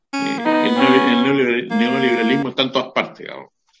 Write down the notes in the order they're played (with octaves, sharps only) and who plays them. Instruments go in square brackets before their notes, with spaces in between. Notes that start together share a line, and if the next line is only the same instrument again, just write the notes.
[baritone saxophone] C#4
A#3
[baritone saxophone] B3 [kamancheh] D#4
[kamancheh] C#4
[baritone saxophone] A#3